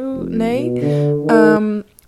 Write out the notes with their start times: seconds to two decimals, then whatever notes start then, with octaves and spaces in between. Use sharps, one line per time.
0.14 F1
0.52 B2
0.81 D3
1.24 D#3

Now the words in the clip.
Nee. Um,